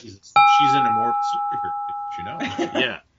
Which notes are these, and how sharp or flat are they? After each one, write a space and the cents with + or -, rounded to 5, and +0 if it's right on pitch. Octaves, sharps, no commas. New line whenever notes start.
G#5 -25 E6 +0